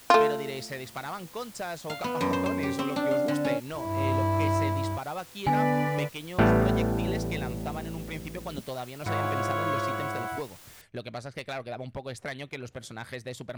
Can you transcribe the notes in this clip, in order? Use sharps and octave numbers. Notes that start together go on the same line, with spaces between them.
A3 F4
F5
B3
F#2
C5
C5
G4
C4
D4
F5
D3
C#4
G2 E4
D3 B3 D4 B4 D5 G#5
A1 A2 G3 A3 B3
G#2 E4 F4 C#5 F#5